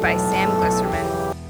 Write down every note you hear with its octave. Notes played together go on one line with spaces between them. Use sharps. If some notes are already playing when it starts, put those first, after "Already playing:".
Already playing: B1 A2 F#3 A4
F#2 C#3 E3 G4